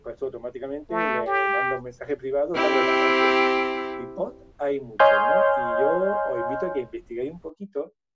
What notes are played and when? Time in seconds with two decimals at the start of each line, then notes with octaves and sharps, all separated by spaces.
0.91 A3
1.27 G4
2.55 C4 E4 G4
4.99 C#5 D#5 G#5 C6 F6 G6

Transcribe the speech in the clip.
pues automáticamente le manda un mensaje privado dándole las gracias. Y bot hay muchos, ¿no? Y yo os invito a que investiguéis un poquito